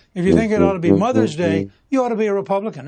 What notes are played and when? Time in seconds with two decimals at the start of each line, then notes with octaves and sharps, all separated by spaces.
0.28 E2
0.57 F2
0.86 G2
1.14 A2
1.43 G2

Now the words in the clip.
If you think it ought to be Mother's Day, you ought to be a Republican.